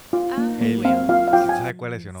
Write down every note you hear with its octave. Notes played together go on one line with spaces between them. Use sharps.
F4
A#3
A#3
C4 F5
F4 F5
F5
F4 G5
G#5